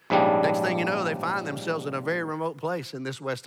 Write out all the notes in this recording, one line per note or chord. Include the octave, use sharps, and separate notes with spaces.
A#1 G#2 C#3 G3 D4